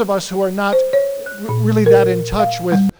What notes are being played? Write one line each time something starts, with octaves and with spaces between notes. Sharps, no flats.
C5
C#5
F#6
A#2
A#4
F5
G3